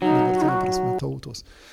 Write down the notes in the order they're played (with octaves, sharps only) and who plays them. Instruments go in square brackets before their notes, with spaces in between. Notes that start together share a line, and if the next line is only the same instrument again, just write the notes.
[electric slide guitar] F#3 [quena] D#4
[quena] F#4
D#4
F#4